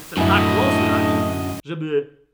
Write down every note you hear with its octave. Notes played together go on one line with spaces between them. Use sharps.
F#2 A2 D3 E4 D#5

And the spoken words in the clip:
chce tak rozlać, żeby